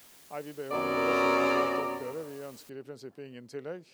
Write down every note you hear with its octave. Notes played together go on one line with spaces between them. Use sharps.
F#2 C3 B3 D5 A#5